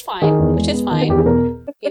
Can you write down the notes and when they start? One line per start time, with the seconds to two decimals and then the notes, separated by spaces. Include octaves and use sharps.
0.22 D#3 G#4
0.39 E2
0.57 G#3
0.74 B3
0.91 D#3
1.08 E2 G4
1.17 G#4
1.25 B2 A#4